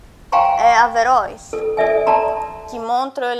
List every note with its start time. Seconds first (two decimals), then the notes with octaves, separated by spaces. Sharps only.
0.32 F5 G5 G#5 A#5 C6 C#6
1.53 A4
1.77 A4 D5 E5 G#5
2.06 A4 D5 A5 A#5 C6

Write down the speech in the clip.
et Averroès, qui montre